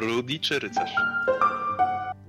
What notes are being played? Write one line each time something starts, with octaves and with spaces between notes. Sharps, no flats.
G5
F6
C5
D6
F#5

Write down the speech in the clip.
Rudy czy rycerz?